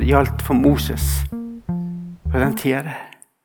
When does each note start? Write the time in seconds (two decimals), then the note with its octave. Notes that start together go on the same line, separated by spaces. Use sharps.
0.01 D2
0.22 D1
0.67 D2
1.01 C#2
1.32 A#3
1.69 F3
2.25 D#2
2.45 A3